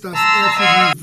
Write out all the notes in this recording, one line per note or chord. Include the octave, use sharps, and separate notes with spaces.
A5 A#5 C6 E6
D#5 F#5 C6 E6 F6 G#6